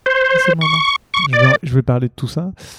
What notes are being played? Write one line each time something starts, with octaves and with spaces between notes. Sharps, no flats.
C5
C#6
C#6
D5